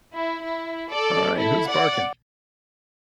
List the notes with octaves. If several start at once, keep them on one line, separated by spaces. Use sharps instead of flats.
E4
E4
A4 D5
E4 A4
D5 F#5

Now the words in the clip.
All right. Who's barking?